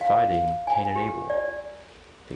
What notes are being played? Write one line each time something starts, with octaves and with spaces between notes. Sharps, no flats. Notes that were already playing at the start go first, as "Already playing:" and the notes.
F5
G#5
G4
D5